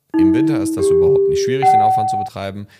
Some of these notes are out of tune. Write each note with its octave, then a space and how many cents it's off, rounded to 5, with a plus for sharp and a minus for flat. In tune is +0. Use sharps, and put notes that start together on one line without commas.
E4 -40
G4 +10
F#5 +35